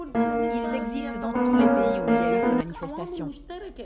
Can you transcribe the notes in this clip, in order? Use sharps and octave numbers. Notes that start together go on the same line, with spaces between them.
A#3
B3
B3
A#3 C#4
A#3
B3